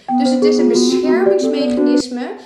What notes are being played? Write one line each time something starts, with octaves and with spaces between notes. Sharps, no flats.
B3 G5
C5
G#4
F4
A#3
B3 F#4
C4 F#4
C4
A#3 F#4
D5
C4
A4
C4
B3 D5
D4 F#4